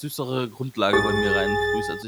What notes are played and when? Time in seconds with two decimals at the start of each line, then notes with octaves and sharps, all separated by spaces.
0.93 A#1 G2 G4 G#4 D#6 A6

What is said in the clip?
süßere Grundlage bei mir rein frühs. Also,